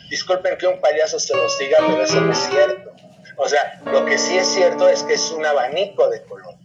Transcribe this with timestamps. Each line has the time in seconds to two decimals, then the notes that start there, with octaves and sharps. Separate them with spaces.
1.33 C#5
1.78 D#4 A#4 C#5 D#5
2.09 E3 G3 G#3
2.31 B3 C#4 D4
2.51 F#4
3.86 D3 A#3 C#5 D#5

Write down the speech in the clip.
Disculpen que un payaso se los diga, pero eso no es cierto. O sea, lo que sí es cierto es que es un abanico de color.